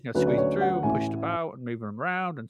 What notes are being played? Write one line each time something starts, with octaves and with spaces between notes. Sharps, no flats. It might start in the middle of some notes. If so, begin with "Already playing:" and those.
D2 D3 F#3 C#4 B4
D5
C#5
F#5
A1 A2 E3 G#5